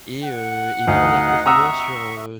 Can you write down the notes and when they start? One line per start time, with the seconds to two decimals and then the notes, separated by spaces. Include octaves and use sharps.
0.24 F#5
0.87 D2 D#4 D#5 F5
1.46 E5 A#5 C#6 D#6 E6